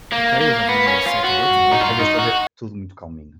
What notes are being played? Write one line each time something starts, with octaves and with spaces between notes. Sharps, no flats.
A#3
A#3
B3
C#4
F4
F#4
D#4
F4
D#4
F#4